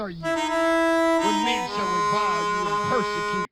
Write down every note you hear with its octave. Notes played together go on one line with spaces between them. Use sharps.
E4
D#4
E4
D#4
B3
G#3
G#3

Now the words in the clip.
are you when men shall revile you and persecute